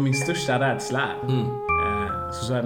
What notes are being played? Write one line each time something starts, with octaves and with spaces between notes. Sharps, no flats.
C#3 G#4 D7
B2
E2 D6 D7
F3 E6